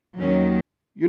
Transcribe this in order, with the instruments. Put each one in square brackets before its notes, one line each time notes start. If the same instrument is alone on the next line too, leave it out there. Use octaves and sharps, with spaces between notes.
[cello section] D#2 D#3 F#3 C#4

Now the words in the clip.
You're